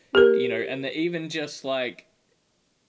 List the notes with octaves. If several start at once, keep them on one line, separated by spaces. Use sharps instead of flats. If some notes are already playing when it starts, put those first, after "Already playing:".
G4 A#4